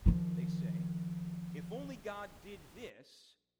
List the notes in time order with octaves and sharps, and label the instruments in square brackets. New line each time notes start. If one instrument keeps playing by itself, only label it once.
[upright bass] D#3 F3